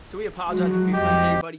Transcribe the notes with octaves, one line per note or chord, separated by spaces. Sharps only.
F3 F#3 G#3 F#4
F2 F3 G4 D#5